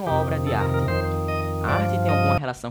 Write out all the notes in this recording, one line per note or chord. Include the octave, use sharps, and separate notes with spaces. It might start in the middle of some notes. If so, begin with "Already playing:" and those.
F2 C3 D#3 G4
A4
A#4
A#4
F2 D#3 C5
D#5
G2 F3 D5
D#5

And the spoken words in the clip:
uma obra de arte? A arte tem alguma relação